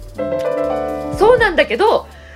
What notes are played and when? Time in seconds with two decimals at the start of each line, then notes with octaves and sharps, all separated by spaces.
0.18 D3 C5 E5
0.32 D4 C5 E5
0.44 B4 D5
0.54 D3 C5 E5
0.70 A3 D5 F#5
0.88 D3
1.05 D4
1.22 E3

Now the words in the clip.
うん。そうなんだけど